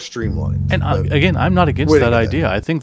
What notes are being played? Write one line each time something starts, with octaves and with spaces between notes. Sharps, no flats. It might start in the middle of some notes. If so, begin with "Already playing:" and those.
F#1 C#2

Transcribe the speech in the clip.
streamlined. And I, again, I'm not against that idea. I think